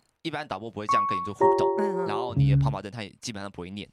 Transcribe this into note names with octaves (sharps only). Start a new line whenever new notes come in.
C#6
F4 G4 C#5 A#5
C#2 C#3